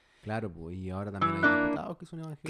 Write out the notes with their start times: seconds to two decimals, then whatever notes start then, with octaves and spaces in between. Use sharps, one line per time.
1.21 E3 E6
1.43 A#3 D4 E4 F#6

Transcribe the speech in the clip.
Claro, pues. Y ahora también hay diputados que son evangélicos.